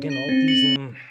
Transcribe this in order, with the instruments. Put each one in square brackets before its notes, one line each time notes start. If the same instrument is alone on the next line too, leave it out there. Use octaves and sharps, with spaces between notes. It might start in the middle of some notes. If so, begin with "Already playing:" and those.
Already playing: [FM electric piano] C#4
[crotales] A#6 D#7 G7
[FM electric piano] C4 [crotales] A6
[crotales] C#7 F#7